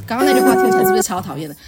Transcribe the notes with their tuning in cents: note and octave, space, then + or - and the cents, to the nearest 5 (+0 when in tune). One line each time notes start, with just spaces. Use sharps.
F#4 +15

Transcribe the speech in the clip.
刚刚那句话听起来是不是超讨厌的？